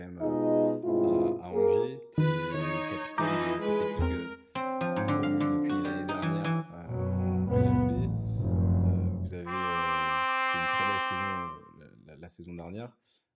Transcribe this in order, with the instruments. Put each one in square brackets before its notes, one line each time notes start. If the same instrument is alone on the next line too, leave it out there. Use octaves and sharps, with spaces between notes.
[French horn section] B2 G#3 D#4 F4 G#4 D#5
G2 B2 G#3 C4 E4 F4
A#3 G#4 A#4
[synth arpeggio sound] D#3 [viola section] B4
[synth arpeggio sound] D#3 [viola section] D#4 C#5
[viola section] E3 F3 D#4 [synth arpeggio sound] A#5 D6 G6
[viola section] G#3 B4
[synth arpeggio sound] E2 C4 [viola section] A#4
[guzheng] C4
F3
G#2
D3
F5
D3
F#4
G3
D#4
E3
E3
[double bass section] F#2 B2 F#3
C#2 F#2 A#2 B3
A1
F1 F#2
[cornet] C4 [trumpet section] C6 D6